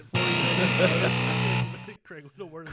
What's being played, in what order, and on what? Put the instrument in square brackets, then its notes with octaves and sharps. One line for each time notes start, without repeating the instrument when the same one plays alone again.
[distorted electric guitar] B1 A#4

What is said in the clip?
widget for you on your phone. Craig, Craig, what a word is?